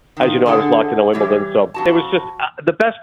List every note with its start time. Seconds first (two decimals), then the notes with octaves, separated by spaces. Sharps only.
0.17 D#3 F3
0.46 D3 E4 G#4 A4 F#5
1.13 E3 G3 G4 C#5
1.74 F2 F#4 A5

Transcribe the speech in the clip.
as you know, I was locked into Wimbledon, so it was just uh, the best